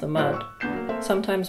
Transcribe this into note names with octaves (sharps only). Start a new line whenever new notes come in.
A2 F#3 E4 C5 D5 F#6
C#6 E6
E2 D3 B3 G6 C7 E7
F#3 A#3
A3 A#3 C4 C5 E5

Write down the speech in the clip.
the mud, sometimes